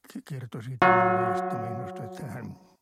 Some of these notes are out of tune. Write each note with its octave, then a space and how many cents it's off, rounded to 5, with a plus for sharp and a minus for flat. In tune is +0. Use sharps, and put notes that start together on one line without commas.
F#3 +0 F4 +45